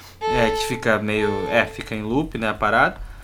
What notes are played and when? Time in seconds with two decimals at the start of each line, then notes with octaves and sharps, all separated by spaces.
0.22 A4
1.18 A4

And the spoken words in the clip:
é, que fica meio, é, fica em loop, né, a parada.